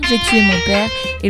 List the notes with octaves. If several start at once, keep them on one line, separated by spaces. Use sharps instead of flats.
F4
G4
A#4
C5